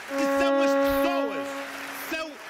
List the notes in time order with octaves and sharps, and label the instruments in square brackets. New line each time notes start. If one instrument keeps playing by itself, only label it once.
[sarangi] C#4